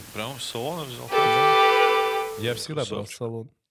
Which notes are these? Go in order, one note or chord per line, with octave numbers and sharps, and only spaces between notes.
G4 A4 B4 D6